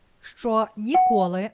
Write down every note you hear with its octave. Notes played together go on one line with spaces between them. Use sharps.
F#5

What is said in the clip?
що ніколи